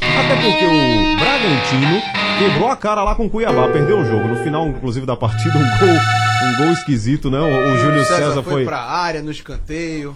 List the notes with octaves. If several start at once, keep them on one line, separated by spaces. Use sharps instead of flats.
D#2 B2
D#4
C#4 B4
C2 G5
G2 G#3
A#2 B3 F#4 G4 A4 D6
A2 F#5 E6 A6
D5 D#5